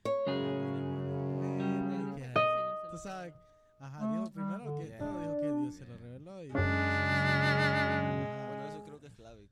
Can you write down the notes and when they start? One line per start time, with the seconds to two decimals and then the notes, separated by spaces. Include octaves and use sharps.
0.05 C#5
0.27 F#2 C#3 G#3 G#4
1.60 G3
2.36 D#5
4.00 A3
4.34 G3
4.63 D3
5.01 D4
6.55 F#2 C#3 G#3 D4